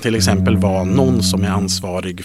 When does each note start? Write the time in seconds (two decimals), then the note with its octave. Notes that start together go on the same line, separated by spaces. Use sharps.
0.17 F#2
0.69 F#2